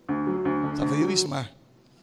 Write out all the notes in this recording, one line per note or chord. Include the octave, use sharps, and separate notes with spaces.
D2
F#3
D2
D3
D2
F#3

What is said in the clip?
Estava eu e Ismar.